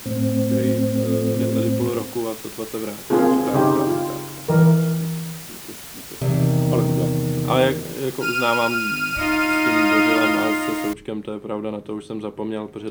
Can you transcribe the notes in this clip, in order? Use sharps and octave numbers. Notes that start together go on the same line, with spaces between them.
A2 C4
A#3 C4 F4 G#4
C#3 D#4 G4 C5
F4
E3 A#4
E2 C3 D#3
F6 D#7
D#4 F4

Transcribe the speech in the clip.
který... Uh, je tady půl roku a sotva se vrátil, že? Tak, tak, tak, tak, tak. Takže, že to, je to, ale nudá nám. No. Ale jak, jako uznávám s tím Bořilem a se Součkem, to je pravda, na to už jsem zapomněl, protože